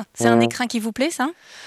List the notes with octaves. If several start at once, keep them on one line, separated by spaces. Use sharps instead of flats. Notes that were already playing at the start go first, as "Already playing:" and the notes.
A#2